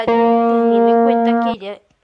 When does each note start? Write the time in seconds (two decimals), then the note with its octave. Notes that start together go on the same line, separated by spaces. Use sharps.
0.07 A#3